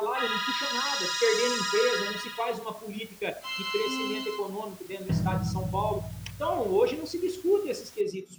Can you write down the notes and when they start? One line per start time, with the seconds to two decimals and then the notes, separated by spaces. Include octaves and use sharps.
0.14 B5 D#6 F6 G#6 A#6
3.44 C6 E6 F#6
3.86 C4
5.09 A#1 G2 D#3 E3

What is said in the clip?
lá, ele não puxa nada, perdendo empresa, não se faz uma política de crescimento econômico dentro do estado de São Paulo. Então, hoje não se discute esses quesitos